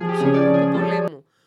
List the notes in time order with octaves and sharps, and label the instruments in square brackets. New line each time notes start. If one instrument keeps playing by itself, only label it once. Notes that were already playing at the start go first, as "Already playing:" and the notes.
Already playing: [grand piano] F3 [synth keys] G#4
[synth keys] G4
G#4
[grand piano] C#3
[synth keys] C#5
D5
[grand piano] F3
[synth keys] G#4
[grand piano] F3 [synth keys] A4
[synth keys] G#4